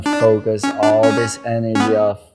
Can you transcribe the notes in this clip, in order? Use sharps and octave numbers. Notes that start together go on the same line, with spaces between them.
D4
C#4
D4
C#4
C#4
B3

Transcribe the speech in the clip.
to focus all this energy of